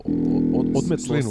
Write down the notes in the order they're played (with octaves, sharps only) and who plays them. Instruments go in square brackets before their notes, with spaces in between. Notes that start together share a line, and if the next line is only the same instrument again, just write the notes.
[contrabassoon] E1